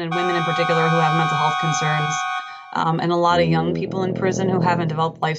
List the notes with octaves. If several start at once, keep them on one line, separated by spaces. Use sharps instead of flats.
F#5 G5 C#6 D#6
E2
E1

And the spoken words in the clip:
and women in particular who have mental health concerns um, and a lot of young people in prison who haven't developed life